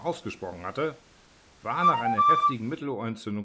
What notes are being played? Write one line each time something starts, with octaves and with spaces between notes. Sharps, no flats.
D6
A#5
G5
D6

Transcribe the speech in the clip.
ausgesprochen hatte, war nach einer heftigen Mittelohrentzündung